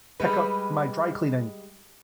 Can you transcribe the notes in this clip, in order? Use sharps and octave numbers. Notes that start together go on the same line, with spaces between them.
G3 G#3 B4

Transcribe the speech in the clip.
pick up my dry cleaning.